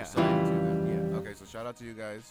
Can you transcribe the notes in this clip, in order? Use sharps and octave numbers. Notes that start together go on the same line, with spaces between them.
F2 C#3 E3 G3 E4 F4